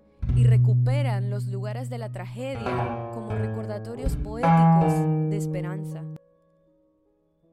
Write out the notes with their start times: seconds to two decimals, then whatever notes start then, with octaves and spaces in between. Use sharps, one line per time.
0.22 A#2
0.29 B2
2.54 A#2
2.66 B2
2.78 A#2
3.30 A2
4.00 D#3
4.06 D3
4.43 E3
4.81 D#3